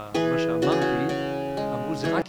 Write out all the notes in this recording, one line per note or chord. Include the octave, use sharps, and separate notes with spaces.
E3 G#4 B4
C#3 F#4
G#4
F#4
C#3
G#3
E3 G#4